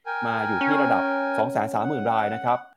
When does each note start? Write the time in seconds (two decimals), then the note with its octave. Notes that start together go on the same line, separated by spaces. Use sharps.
0.06 A#4 G5 G#5
0.61 C#4
1.83 F#5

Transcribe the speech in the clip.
มาอยู่ที่ระดับ 230,000 รายนะครับ